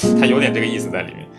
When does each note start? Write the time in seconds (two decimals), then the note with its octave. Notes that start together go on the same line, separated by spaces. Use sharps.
0.03 A#2 G#3 C4